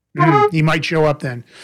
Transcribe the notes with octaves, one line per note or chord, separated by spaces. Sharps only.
F4
E4
G#4